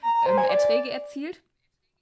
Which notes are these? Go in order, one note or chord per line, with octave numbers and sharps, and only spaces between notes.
A#5
A#5
C5
G#5
D5